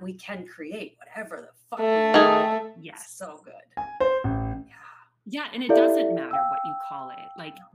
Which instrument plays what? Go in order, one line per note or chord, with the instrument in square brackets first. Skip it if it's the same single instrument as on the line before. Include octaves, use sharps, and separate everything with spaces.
[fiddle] A3
[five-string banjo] D#3 G#4
[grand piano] G#5
C5
A1
[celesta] E4 G4 A4 D5 E5 F5
F5 G5 E6